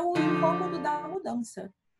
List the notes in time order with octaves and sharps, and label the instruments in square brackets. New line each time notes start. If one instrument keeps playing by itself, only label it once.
[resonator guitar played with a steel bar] F2 D3 F3 D#4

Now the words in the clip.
o incômodo da mudança.